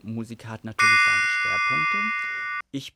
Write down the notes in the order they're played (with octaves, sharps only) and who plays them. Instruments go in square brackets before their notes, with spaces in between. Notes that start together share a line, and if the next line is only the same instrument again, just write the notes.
[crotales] D6 F#6 A#6 C7 C#7 D#7